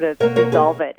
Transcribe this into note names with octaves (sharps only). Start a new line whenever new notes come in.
B2 A#3 A#4 C#5
A#4 C#5
G#4 B4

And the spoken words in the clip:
to resolve it